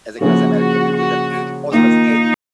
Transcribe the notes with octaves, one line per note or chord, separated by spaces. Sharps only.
C#3 F3 A#3 C#4 F#4 G#4
F#4
F#4
D#3 A#3 D#4 F4 A#4